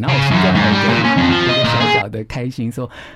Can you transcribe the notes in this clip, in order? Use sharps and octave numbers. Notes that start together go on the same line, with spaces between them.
C#3
F#2
G#2
G3
A#2
C#4
F2
F3
D#5
A#2
G#4